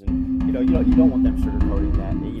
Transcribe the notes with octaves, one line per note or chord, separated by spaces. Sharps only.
C4
C4
C4
B3
C4
C#4
D4
D#4
D#4
E4
D4